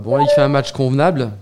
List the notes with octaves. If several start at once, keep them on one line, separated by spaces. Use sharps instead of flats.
C#5
A5
D5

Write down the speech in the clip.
Bon, là, il fait un match convenable.